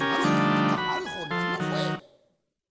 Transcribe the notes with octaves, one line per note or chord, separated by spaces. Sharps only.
C#4 G4 A#4 G#5
D3 F3 G3 A3 D4 D#4
F#4 B5
G#5
F3 A4 C6
D#3 F#3